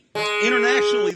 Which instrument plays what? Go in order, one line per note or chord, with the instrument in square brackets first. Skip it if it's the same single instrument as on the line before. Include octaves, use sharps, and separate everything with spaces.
[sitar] G#3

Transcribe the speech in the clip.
internationally.